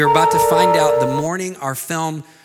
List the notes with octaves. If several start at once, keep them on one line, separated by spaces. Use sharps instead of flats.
A4 A#4 D5 A#5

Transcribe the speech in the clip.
were about to find out the morning our film